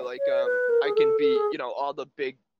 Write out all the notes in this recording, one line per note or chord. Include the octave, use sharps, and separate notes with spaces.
C#5
B4
A#4
G#4
A4
A4
G#4